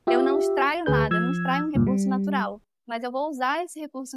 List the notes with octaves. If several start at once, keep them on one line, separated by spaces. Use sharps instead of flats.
F4 G4 E5
D2 G#4 B4 G6
F3 E6 G#6
C#2 G2 A#2
G3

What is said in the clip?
Eu não extraio nada, não extraio um recurso natural, mas eu vou usar esse recurso